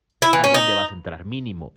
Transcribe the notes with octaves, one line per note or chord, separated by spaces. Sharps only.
E4
E3
C#4
D#4